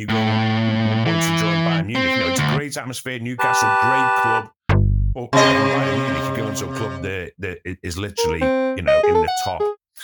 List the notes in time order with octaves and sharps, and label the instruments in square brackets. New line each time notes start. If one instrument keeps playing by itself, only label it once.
[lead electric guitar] A2
E3
C4
D2
[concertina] G4 B4 A5
[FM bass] G1
[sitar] C3 D#5
[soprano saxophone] A#4
C4
D#5
G#4
A4
F#5
G#4